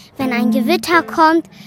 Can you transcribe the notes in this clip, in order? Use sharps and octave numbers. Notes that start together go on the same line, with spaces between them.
F3 A3
B3
A3 C4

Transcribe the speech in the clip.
wenn ein Gewitter kommt